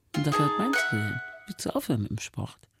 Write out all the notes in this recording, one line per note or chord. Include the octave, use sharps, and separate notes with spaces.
F4
D#4 G#4 A5
E5 F#5 F#6